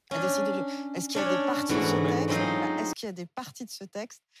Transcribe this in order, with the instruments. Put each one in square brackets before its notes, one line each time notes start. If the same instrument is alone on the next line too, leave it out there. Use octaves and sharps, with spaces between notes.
[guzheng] C#4 D4
C#4 D4 C#5
G#2 E3 A3 F#4
F#3 G#3 C4 D#4 F4